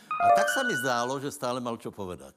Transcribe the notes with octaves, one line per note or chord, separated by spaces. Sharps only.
D#6
F5
D5
G6
F#6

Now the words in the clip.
A tak se mi zdálo, že stále mal čo povedat.